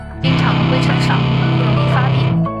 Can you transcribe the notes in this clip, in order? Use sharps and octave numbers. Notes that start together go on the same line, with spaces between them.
C3 E3